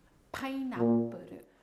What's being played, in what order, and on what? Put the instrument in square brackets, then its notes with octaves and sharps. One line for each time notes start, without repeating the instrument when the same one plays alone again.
[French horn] A#2